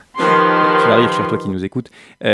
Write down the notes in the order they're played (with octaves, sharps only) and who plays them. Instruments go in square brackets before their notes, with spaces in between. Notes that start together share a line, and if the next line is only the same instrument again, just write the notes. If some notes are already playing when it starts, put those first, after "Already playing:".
[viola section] D#3 F3 G4 B4 C6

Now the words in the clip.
tu vas rire, cher toi qui nous écoutes.